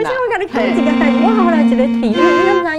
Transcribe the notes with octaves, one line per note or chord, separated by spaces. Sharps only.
A#3 C4
A#3
F4 C5